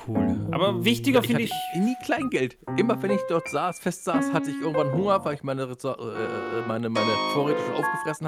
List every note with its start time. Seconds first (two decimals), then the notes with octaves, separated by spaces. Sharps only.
0.15 F2 F#3 A3 B3 C#4
0.35 A1 G#2
0.48 E3
0.66 A#2
1.51 F#5
2.17 G#1 D#6
2.68 C3
3.09 C5
3.46 D7
4.14 C#4
4.74 C5
4.93 F#1
6.15 A#2 F#4
6.95 G#1 D#4 C5 C#6
7.46 F4 A4 B4
7.83 A5 C#6 G#6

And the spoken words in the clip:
cool. Aber wichtiger finde hatte ich. nie Kleingeld. Immer wenn ich dort saß, fest saß, hatte ich irgendwann Hunger, weil ich meine, äh, meine, meine Vorräte schon aufgefressen